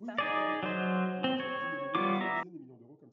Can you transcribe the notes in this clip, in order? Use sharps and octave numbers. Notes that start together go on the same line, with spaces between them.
D#4 G#4 D5
F#3 C5
C4
C#5
G3 B3 F4 D6
E5 A#5